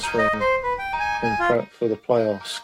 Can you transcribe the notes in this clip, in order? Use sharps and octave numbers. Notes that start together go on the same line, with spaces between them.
D#5
C5
B4
G5
G#5
G#5
F4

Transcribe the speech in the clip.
string in prep for the playoffs.